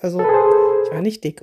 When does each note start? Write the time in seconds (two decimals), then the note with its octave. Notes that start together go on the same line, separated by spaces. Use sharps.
0.19 A4
0.24 B4
0.29 G#4
0.34 C5